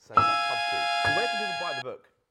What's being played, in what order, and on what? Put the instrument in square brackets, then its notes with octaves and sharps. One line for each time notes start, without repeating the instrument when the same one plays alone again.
[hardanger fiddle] F5 G#5 [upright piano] E6
[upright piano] G#6